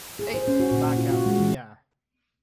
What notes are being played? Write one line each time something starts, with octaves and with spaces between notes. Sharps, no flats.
G#4
C5
C#4
F#4
A#2
F4
F#4
G#3
E3